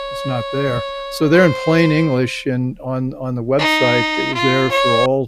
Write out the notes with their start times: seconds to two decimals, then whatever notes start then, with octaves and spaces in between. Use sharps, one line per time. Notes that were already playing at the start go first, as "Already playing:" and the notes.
Already playing: C#5
1.33 C5
3.59 D#4
4.34 F4
4.71 C#5